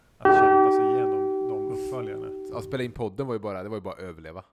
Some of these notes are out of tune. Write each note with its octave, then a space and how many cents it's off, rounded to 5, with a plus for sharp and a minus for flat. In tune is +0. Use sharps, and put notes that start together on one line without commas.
D#4 +0 G4 -35